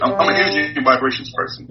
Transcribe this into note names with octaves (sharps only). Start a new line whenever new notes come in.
G3